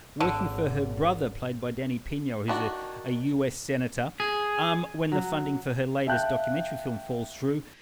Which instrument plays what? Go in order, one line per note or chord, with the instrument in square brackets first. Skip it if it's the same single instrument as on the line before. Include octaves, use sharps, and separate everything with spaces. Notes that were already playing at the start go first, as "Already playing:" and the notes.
[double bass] G#1 [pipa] D3
[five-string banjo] D#3 D4 F#4
[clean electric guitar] G#4
[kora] F#3
[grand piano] E5 F5 G5 A5 F#6 G6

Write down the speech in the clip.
working for her brother, played by Danny Pino, who's a, a US senator. Um, when the funding for her latest documentary film falls through,